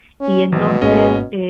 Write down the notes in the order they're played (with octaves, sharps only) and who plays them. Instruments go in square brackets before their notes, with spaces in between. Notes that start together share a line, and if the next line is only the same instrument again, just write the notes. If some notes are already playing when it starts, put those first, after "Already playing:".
[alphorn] C#4
[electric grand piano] G#1 [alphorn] B2 [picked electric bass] E3 F#3
[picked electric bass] G#1 G#2 A#3 [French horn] G#3 [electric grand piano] C#4 D#5